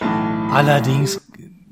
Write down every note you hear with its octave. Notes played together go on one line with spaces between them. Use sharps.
B1 A2 E3 A5
B5
G3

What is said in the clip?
Allerdings,